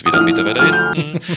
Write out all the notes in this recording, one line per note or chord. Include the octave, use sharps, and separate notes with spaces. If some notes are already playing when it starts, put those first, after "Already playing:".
D#6
A#1 A2 F3 F6
D2 D3 F3 F6
G6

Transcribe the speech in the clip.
du wieder einen Meter weiter hinten.